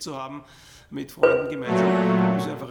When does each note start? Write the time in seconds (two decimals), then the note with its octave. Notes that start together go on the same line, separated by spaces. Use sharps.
1.23 B4
1.65 A#2 F#3 A3